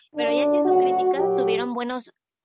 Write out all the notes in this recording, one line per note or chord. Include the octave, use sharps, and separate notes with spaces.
F#2 D3 F#3 D4
D2 C#3 F#3 F#4
A#2 F#3 G4